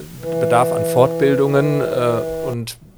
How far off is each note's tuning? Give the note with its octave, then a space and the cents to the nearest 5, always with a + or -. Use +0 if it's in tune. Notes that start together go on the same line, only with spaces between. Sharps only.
E3 +5
E3 -30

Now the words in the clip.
Bedarf an Fortbildungen äh, und